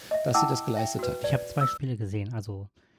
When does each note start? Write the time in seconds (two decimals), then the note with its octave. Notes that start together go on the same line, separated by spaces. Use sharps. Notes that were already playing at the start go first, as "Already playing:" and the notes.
0.11 D#5 E5
0.34 E4 F#5 G5 A5 D6 E6
0.77 E5 G5
0.99 F#4 B4
1.24 D5
1.61 E6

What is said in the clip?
dass sie das geleistet hat. Ich habe zwei Spiele gesehen, also